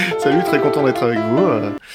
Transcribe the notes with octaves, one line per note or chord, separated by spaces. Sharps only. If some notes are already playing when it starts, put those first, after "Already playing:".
Already playing: F4
A4
F4
G4
E4
G4
A4
G4
F4
E4
D4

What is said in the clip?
salut, très content d'être avec vous.